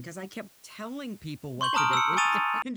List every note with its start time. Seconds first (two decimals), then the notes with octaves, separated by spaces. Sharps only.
1.61 C6 C#6 G6 F#7
1.74 A5 A#5 D#6 F6 D7
1.93 E6 C#7
2.17 G#5 C#6 D#6 A6 D#7 F7